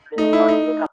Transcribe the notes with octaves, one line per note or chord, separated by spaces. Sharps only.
A3 D#4
E4
D#4